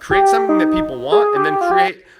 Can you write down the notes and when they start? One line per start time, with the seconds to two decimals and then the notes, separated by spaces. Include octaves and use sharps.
0.11 G4
0.49 D#4
1.12 G#4
1.36 G4
1.61 F4
1.71 G4